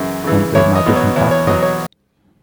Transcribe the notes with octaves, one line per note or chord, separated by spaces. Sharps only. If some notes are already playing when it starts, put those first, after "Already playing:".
Already playing: F#2 C#3 E3
C#3 E3
E2 C#5
D#5
B2 F#3
C#5
E2 C#5
C#5
B2 F#3 D#5
C#5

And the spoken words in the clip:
und eben auch durch den Papa,